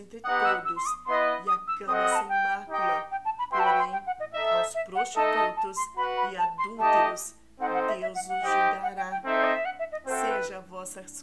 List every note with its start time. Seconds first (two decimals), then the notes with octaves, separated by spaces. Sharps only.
0.24 B3 D#4 G4 D#5 F#5 D#6
0.39 D#6
0.45 E6
0.65 E6
0.76 C6
0.86 D#6
1.06 B3 E4 B4 D#5 C6
1.47 D#6
1.68 E6
1.88 C4 F#4 A4 D#5 F#5 D#6
2.02 D#6
2.11 B5
2.15 A5
2.29 G5
2.70 D#4 G4 D#5 G5
3.11 G5
3.25 A5
3.39 B5
3.51 F#4 B4 E5 G5 C6
3.59 A5
3.65 B5
3.79 C6
3.92 G5
4.06 F#5
4.20 D#5
4.33 D#4 A4 D#5 E5
4.54 C5
4.74 E5
4.95 F#5
5.15 A3 D#4 A4 D#5 A5
5.36 A5
5.56 A5
5.76 C6
5.97 F#4 B4 F#5 B5
6.17 B5
6.38 A5
6.58 C6
6.79 A3 D#4 G4 D#5 A5
7.60 C4 D#4 A4 C5 F#5
7.74 F#5
7.88 E5
8.02 E5
8.15 F#5
8.29 F#5
8.42 D#4 G4 C5 D#5 G5
8.83 F#5
8.96 G5
9.11 G5
9.25 C4 D#4 A4 E5
9.33 C5
9.44 D#5
9.55 E5
9.65 F#5
9.79 E5
9.92 D#5
10.06 C4 F#4 A4 C5 E5 G5
10.26 B4